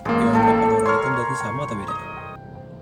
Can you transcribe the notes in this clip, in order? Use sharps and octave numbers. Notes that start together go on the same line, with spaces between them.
A1 G#3 A#3
A3 A4 G5
A#4 C#5 C6 F6
D#5